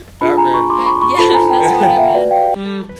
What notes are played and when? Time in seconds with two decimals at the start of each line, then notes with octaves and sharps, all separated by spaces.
0.21 D4 F4 G#4 A5 B5
0.37 G#5 A#5
0.53 B5 C#6
0.70 C6 D6
0.86 B5 C#6
1.01 B5 C#6
1.18 F4 A4 C5 A5 B5
1.34 G#5 A#5
1.50 G5 A5
1.66 F#5 G#5
1.82 F5 G5
1.98 E5 F#5
2.14 F#4 B4 D5
2.31 F5 G5